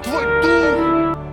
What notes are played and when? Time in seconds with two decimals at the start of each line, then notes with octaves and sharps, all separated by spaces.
0.13 A#4
0.78 E4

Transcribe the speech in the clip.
Твой Дух,